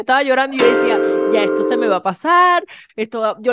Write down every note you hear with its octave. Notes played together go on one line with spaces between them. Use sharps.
D#4 F4 G4 A4 A#4 C5